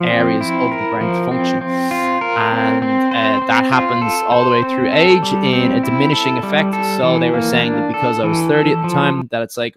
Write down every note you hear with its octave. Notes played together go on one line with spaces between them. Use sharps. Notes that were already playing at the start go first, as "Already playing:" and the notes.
Already playing: F3
C4
E4
A#4
F3
C4
C4
F4
A#4
C4
C4
C5
C4
F4
A4
C5
C4
A4
G3
C4
E4
A4
G3
A4
E3
A#3
D4
A4
E3
A4
F3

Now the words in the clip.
areas of the brain to function and uh, that happens all the way through age in a diminishing effect. So they were saying that because I was 30 at the time, that it's like,